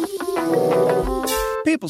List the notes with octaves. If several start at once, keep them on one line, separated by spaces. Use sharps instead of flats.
F4
C3 D#3 E3 F#3 B3
C4
A4 C5 A5